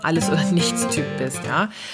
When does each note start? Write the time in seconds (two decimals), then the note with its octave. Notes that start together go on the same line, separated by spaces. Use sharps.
0.16 A#3
0.21 G3 C4
0.59 F3 A#3
0.81 C4
0.89 A#3
0.97 D3 G3
1.34 F3
1.44 D3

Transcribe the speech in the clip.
Alles- oder Nichts-Typ bist, ja.